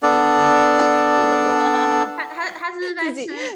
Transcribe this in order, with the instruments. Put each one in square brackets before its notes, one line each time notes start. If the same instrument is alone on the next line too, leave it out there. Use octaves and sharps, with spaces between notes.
[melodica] B3 D4 A4 D5